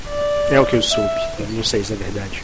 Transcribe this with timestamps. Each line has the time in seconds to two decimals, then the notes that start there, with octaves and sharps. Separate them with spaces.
0.08 D5
0.90 E5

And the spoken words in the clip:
É o que eu soube. Eu não sei se é verdade.